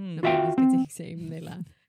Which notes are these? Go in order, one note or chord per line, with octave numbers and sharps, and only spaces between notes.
F4 F#4 E5 F5 G5
C4